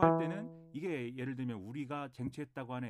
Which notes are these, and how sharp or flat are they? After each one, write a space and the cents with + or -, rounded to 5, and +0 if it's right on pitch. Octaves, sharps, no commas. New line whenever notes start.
E3 -10